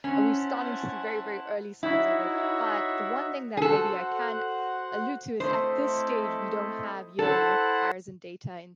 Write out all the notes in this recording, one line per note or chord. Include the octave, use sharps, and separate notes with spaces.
C#4 E4 C5 F#5 A5
D#4 E4 F#4 C#5 E5
G#4
F#4 A4 C5 F#5
A3 C4 E4 A4 C5 D#5
E4 A4 C5 F#5 A5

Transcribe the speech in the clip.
we're starting to see very, very early signs of it. But the one thing that maybe I can allude to is at this stage, we don't have year on year comparison data in